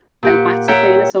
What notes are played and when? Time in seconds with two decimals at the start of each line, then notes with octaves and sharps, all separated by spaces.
0.23 A#2 G4 F#5
0.68 C#5 E5 F#5 G5 A#5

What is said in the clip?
Eu participei nessa